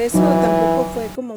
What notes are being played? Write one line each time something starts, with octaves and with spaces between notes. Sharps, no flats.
E3 F#3 D#4